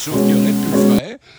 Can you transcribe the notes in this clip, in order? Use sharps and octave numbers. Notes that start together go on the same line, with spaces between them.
B2 G#3 C#4
B2 G#3 C#4